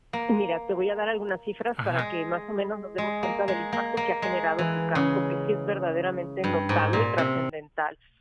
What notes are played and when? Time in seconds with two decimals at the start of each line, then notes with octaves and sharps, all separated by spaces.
0.13 A#3
1.99 G#3
2.98 G#3
3.23 A#3
3.48 G#3
3.73 A#3
3.97 A#3
4.22 G#3
4.59 E3
4.95 C#3
6.44 G2
6.69 G#2
6.93 A#2
7.18 C3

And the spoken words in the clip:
Mira, te voy a dar algunas cifras para que más o menos nos demos cuenta del impacto que ha generado FUCAM, porque sí es verdaderamente notable y trascendental.